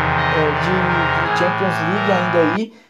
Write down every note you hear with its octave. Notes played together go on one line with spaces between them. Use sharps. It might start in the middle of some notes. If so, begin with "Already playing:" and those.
Already playing: E2 C3 D#3
D#5
D5
A#4
A2 E3 G#4
A#4